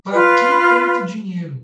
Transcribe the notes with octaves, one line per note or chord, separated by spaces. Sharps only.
F4 B4